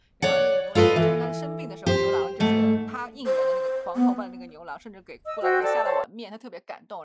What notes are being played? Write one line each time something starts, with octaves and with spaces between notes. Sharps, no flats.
C#5 D5 F#5
F4 A4 B4 D5 D#5
E3
G4 C5
G#2 A3
C5
B3
D#5 E6
F#4 C5 G5 E6
A4 D5 A5 E6
C5 C#5 A5